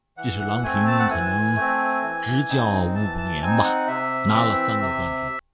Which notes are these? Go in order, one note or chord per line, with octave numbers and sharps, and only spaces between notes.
E3 F#5
F#5
A3 C4 G#5
A5
F#5
E3 G#5
A3 C4
E3
C4 D#4
E3 A5
A5
C4 D#4 G#5
F#5
C3 E5
E3 C4
C3